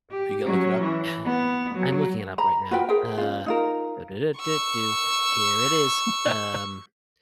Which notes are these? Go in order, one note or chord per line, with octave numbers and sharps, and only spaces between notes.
G4
F#3 C#4
E3
B3
F#3
A#5 B5
F4 F#4 B4 G5
G#4 A#4 C5 G5
C#4 F4
D#4 F4 A#4
C#6 E6